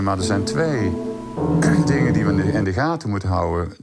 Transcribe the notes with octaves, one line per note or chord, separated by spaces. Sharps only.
B2 A3 E4
B2 A3 E4
F1 E2 D3
F1 E2 D3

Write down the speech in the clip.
Maar er zijn twee dingen die we in de gaten moeten houden.